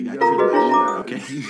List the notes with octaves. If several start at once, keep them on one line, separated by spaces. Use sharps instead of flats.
F4 A4 A#4 F5 A#5
F#4 G#4 B4 D#5
D4 E4 G#4 C#5 F5 A#5
E5 A#5 D6
D#6